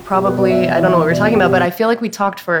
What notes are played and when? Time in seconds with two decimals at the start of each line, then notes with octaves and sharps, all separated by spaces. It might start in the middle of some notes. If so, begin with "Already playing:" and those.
0.13 B2 G4
0.25 B4
0.29 B2
0.37 D5
0.45 B2 E5
0.62 E3
0.78 E3
0.94 E3
1.10 B2 D5
1.27 B2
1.35 G4
1.43 B2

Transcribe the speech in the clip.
Probably, I don't know what we're talking about, but I feel like we talked for